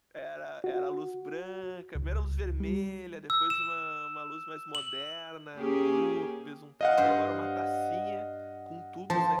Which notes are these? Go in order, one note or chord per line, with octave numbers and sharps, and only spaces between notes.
F#4
C#2
G3
E6
E7
F#7
A#3 C#4 G4 G#4
D#5 F5 F#5
G2 C5
F3 A5